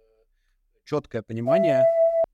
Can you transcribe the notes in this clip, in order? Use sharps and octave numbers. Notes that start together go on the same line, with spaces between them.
E5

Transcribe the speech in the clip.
четкое понимание,